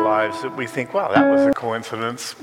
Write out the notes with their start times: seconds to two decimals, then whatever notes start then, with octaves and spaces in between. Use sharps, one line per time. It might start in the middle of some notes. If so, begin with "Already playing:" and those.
Already playing: E4
1.16 C#4